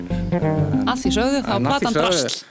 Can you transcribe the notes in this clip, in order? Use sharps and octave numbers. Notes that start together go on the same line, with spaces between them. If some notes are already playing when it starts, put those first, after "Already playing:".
G1 F3
F3
D#3
G2 D3
C4
C2 C4
A#2